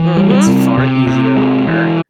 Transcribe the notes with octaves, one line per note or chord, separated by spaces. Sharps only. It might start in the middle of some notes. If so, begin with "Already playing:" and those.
Already playing: E3
G3
C3
C3
C3
G#3
E3